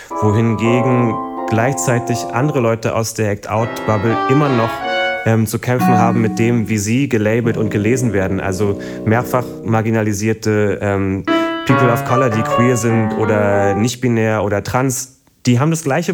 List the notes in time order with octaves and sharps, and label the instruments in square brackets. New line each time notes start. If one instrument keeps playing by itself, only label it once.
[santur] E4 G#4 D5
C4 C#4 A4 E5
C6
C4 F4 A#5
F5
D5
[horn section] C3 E3 F3 C#4 D#4 E5
D4 G4
C#3 E3 C#4
A#3 F4 C#5 F#5
[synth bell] F#3 D#4 F#5 F#6
[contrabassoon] B1 [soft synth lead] D#3
[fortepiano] E4
C#3
D5
D3
C#5
A2
A#3
G4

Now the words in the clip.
wohingegen gleichzeitig andere Leute aus der Act Out Bubble immer noch ähm, zu kämpfen haben mit dem, wie sie gelabelt und gelesen werden. Also mehrfach marginalisierte ähm, People of Color, die queer sind oder nicht binär oder trans, die haben das gleiche